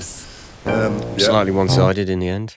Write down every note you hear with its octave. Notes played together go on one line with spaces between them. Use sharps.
A#1 A#2 G5
C2 F2 C3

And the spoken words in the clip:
Nice. Um, yeah. Slightly one-sided in the end.